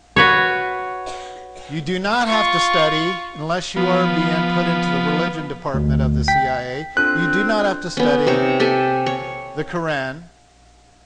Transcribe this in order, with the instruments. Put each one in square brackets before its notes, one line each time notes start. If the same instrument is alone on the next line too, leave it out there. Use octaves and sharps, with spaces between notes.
[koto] F#4 B4 C#5
[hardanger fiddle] F4 C#6
[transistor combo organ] F3 B3
[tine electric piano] D2
[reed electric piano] G5 [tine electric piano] B6
[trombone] C4 [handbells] D4 F4 A4 [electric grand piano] F#6
[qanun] B3 C#4
C3 D#4 C#5
G4 A4 E5 G#5
C#5